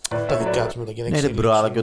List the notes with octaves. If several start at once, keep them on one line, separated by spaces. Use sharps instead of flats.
A2 B4 D5
C#5 E5
F#3 A3
B4 D5